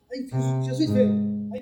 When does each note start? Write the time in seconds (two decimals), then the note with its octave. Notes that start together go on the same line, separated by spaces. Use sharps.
0.32 C3
0.86 G#2